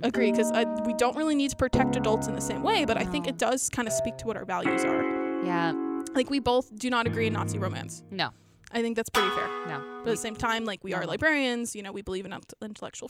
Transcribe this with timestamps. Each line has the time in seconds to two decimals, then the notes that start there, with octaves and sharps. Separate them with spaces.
0.14 A#3 D#4 G4
1.73 C#2 B3
3.88 C3
4.65 C#4 E4 F#4 G#4 C5
7.06 G#2 E3 A#3 D#4 F4
9.15 B3 G#4 C#6 E6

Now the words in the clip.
Agree, because we don't really need to protect adults in the same way, but I think it does kind of speak to what our values are. Yeah. Like we both do not agree in Nazi romance. No. I think that's pretty fair. No. But at the same time, like we are librarians, you know, we believe in intellectual